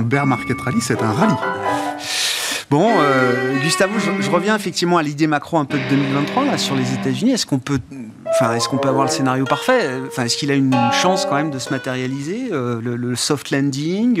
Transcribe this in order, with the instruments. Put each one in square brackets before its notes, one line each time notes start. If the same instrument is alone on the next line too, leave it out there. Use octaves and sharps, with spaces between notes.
[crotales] D6 C#7
[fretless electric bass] G#3
F1 C#2 C#4
G#2 B2
[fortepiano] D#4 G4 G#4 B4
E5 A5 B5 C6 D#6 F6
G4 C5 B5 C6 F6 F#6
D4 B4 D#5 G5 G#5 B5
F#5
[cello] C#4 G4
F#4
G3 G#3
[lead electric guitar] G3 D#4
[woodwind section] E5
A#2
C6
C#3
A2
D#3
[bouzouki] A#4
G3 C#4
B4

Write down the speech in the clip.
bear market rally, c'est un rallye. Ouais. Bon, euh, Gustavo, je, reviens effectivement à l'idée macro un peu de 2023 là sur les États-Unis. Est-ce qu'on peut, enfin, est-ce qu'on peut avoir le scénario parfait? Enfin, est-ce qu'il a une chance quand même de se matérialiser euh, le, soft landing,